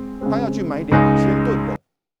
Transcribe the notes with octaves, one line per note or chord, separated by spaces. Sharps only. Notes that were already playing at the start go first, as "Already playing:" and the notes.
Already playing: G#3 C4
C#3 G#3 C4
C#2 C#3 G#3 D#4